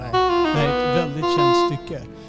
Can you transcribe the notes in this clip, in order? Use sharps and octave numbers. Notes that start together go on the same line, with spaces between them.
F#4
F4
D#4
A#3
B3
F4
F4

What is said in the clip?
nej, ja. nej. Det här är ett väldigt känt stycke.